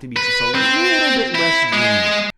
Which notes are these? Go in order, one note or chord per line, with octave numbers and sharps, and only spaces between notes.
B4
C4
E4
G#3